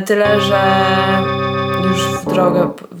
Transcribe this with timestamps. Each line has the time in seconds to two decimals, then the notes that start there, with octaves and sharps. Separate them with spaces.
0.25 G2 C3 G4 C#5 D#6 A6
2.26 D3 G#3 A3 B3 C#4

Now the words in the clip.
tyle, że już w, drogę, w